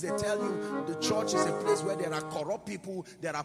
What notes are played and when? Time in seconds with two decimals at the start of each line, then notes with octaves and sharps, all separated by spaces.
0.06 G#3 C#4
0.38 D#3 B3
0.70 D#3 C#4
1.01 G#2 B3 D#4
1.32 D#3 D#4 F#4
1.64 D#3 E4 G#4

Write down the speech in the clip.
They tell you the church is a place where there are corrupt people, there are